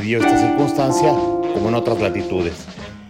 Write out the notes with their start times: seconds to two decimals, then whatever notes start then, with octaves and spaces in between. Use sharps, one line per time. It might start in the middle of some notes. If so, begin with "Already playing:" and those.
0.20 D4 E4 G4 F#5
0.89 F3